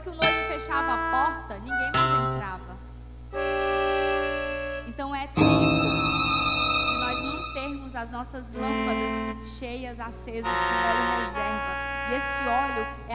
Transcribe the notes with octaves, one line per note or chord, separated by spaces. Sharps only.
A4 G5
E4
F#5
C3 C4 E6
D4 G4 C#5 E5
A1 D#2 D#6 E6
A3 C4
F3 F#3 A#5
C#4